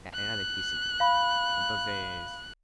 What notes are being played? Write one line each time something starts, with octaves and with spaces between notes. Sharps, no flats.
F#6
F5 B5